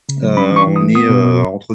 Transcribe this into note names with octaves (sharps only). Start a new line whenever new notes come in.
C#3
F#3
C#4 B5
E3 C#6
E3
D#6
A3
B3 D#6
B2
B2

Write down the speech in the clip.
on est entre